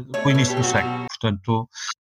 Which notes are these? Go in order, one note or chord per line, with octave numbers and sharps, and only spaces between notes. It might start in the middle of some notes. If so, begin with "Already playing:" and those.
A3 C#5
A4
B2 B4
G4
F#3
F#4
B2